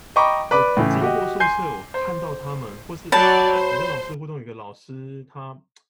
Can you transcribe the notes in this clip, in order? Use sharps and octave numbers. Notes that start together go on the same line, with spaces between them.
D#5 G5 A#5 B5 C#6 D6
B4 D5 B5 D6
A2 C#3 E3
F#4 G4 D#5
G#5 C6 G6 C7
C5
F#3 C#5 D5 A5 B5 G6
C5